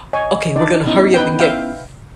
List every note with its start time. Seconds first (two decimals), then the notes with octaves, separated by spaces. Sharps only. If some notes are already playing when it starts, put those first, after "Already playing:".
0.13 C#5 D#5 G#5
0.56 D4 D#4 D5
0.87 B3 C#4 D#4 E4
1.14 D#4 B4 G5
1.39 E5 F5 G5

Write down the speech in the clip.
okay, we're going to hurry up and get